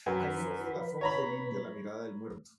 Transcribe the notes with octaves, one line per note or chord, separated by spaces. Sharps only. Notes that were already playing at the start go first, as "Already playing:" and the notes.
F#2 B4
C#5 A#5 B5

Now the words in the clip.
Hay Solo el asombro limpia la mirada del muerto.